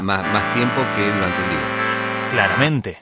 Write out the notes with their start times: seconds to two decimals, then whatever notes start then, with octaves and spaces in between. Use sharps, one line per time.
0.20 A2 E3 G3 D4 G4
1.25 A2 G3 C4 G4
1.77 E4 A4
2.29 G2 E3 A3 G4 C5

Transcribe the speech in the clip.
ma- más tiempo que durante el día. Claramente.